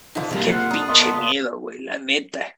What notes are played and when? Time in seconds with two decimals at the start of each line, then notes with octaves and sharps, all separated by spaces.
0.15 D3 E3 D#4 F4 C5
0.31 C3 G#3 A#3 E4
0.52 F4 A#4 F#5 C7
0.71 D4 A#5 D#6
0.89 B3 A#4 D#5 C6
1.12 C#3 D5 D#6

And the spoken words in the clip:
O sea, Qué pinche miedo, güey, la neta.